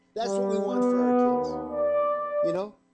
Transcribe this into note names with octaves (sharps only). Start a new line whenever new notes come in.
G3
B3
D#2
D5
D5